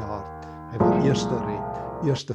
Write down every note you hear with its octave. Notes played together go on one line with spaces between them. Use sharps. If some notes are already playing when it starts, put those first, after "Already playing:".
Already playing: D#2
C2 A#2 F3 G#3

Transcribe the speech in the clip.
hart. Hy wil eerste red, eerste